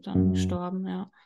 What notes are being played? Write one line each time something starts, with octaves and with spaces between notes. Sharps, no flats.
F#2